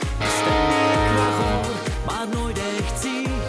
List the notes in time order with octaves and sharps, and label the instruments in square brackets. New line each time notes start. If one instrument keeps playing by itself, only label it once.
[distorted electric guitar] G#2 [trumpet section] A4 A#4 D#5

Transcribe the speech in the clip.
de stem die ik graag hoor, maar nooit echt zie.